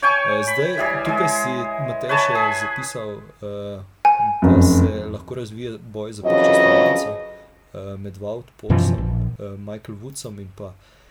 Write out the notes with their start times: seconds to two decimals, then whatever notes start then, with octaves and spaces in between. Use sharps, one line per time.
0.02 C#5 G5 G#5 C#6
0.47 B5
0.78 E3 G3 G#4
1.05 G#3 G#4
2.09 B4 C#5 G#5 A5
2.35 G#4
4.05 G#5
4.42 F1 F#2
6.24 F2 C#3 E3 F#3 D#5
8.70 F#2 B2 E3 F3
8.98 A#1